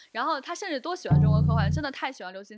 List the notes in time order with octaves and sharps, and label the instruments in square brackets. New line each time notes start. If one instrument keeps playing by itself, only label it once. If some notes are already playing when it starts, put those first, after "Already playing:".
[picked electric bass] F1 D3 F3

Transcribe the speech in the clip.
然后他甚至多喜欢中国科幻，真的太喜欢刘星。